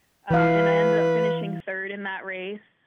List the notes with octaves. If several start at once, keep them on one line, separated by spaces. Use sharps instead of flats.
E3 B4 F5